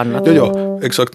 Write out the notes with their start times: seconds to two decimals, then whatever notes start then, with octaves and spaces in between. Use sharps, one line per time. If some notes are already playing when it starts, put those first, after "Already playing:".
0.11 G3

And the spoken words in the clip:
annat. Ja, ja, exakt.